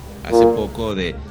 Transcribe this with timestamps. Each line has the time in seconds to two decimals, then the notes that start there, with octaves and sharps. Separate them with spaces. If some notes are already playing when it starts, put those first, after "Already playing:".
0.31 A#2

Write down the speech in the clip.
hace poco de